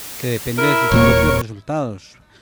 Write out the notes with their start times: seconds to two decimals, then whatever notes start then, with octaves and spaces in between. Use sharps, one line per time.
0.58 E4 A#4
0.91 D#1 A#2 A#3 C#5